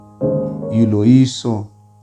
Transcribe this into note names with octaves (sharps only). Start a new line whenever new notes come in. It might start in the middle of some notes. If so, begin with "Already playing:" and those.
D#2 C#3 G#3 G#4 C5
A#4 C#5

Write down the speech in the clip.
Y lo hizo